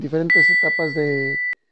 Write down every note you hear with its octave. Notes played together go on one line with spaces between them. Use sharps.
B6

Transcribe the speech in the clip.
diferentes etapas de